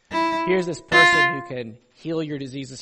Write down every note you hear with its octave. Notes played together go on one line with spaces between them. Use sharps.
E4
F4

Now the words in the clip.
Here's this person who can heal your diseases.